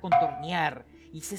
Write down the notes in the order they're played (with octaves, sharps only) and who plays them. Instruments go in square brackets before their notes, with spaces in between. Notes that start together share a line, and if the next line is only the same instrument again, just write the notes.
[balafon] F5 F#5